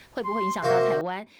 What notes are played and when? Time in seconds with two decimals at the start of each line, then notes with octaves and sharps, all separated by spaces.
0.25 C6
0.63 C3 A#3 F#4 C5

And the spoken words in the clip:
会不会影响到台湾？